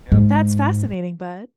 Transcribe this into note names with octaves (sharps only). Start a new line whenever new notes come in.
G#2